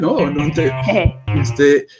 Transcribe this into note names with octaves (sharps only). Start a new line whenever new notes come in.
F3
D3
C3
G#2
A#2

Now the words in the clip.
¿no? Este,